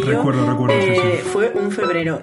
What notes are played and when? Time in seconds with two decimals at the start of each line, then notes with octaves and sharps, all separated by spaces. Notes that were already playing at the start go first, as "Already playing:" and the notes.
Already playing: C#6
0.12 D4
0.40 D4
0.68 C#5 B5
0.97 F#4 D6
1.26 F#4
1.55 F#4
1.82 B4 E6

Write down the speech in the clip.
yo. Recuerdo, recuerdo, Eh, sí. Fue un febrero.